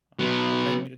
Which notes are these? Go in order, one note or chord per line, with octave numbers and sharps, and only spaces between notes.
F#3 B3